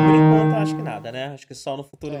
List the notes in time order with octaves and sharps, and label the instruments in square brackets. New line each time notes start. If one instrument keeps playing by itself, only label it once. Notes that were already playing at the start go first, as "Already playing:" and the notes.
Already playing: [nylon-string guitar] D#3